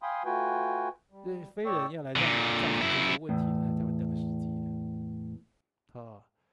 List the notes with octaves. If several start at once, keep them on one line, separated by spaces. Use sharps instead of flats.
F5 G5 G#5 B5 C6 D#6
A3 F4 F#4 B4 G5 G#5
G3
A2 C#5 D5 G5 C#6 E6
A#2 D3
F#2 E4
E2 A2